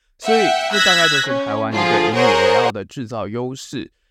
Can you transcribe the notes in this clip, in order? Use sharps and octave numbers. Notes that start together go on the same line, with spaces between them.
E5 F#5 G5
E6 F#6 G#6 A#6 B6
C#4
D3 F3 F4 G#4
G#4 A#4 C5 C#5 F#5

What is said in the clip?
所以这大概就是台湾一个引以为傲的制造优势。